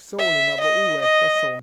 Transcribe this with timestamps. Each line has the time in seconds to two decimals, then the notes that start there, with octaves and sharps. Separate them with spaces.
0.19 E5
0.61 D#5
1.02 D#5